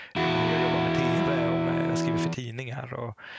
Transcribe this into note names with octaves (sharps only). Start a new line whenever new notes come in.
E2 E4 F#4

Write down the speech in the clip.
jag jobbar med tv och med, jag skriver för tidningar och